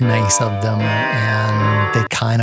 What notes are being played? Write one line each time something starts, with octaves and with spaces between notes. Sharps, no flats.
G2
C3 D#3
D#3
D3 F#3